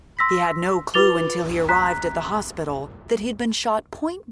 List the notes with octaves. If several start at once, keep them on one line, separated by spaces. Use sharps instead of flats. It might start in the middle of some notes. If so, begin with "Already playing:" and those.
C6 E6 A#6 B6
F4 B4 D6 A6 F7 G7
A#5 F#6 B6